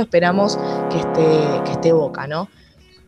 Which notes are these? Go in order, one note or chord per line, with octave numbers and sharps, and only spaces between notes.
C#3 F3 G#3 B3